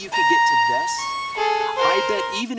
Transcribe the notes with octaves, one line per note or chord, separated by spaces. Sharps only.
A#5
C#6
G#4 A4
A#4 C5